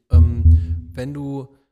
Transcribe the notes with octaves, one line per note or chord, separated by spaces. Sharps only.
E2
E2